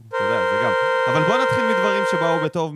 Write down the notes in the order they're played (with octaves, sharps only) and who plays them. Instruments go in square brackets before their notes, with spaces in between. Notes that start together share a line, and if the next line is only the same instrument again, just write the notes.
[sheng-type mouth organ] A#4 C5